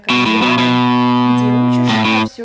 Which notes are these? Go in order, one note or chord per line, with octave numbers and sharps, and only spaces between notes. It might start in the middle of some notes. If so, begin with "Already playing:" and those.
B2
A2
B2
B2
A2
A2